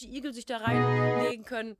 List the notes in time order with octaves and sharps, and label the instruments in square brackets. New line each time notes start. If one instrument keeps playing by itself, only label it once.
[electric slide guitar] B2 [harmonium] B3 [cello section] D#4 G#4 D#5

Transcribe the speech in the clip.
die Igel sich da reinlegen können.